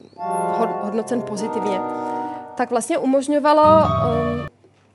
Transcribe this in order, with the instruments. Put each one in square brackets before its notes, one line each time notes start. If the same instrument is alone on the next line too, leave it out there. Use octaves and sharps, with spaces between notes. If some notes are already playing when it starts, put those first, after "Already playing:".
[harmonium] F3 G3 G#3 F#4 F5 A5
C3 G#3
B2 B3 D4 D#4 A#4
[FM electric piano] F2 A2 G3 [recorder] D#6
[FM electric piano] F2 D3 E5 [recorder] C#6
[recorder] D5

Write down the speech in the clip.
hodnocen pozitivně, tak vlastně umožňovalo, um,